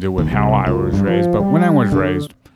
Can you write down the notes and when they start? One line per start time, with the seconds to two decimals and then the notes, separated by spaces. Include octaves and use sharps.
0.18 D#2
0.31 C2
0.67 C#2
0.93 G2
1.07 F3
1.40 G3
1.92 D3